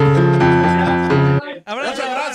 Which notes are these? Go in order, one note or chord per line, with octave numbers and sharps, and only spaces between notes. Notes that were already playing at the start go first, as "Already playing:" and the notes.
Already playing: C#3 A4
F3
F2
F2
F2
C#3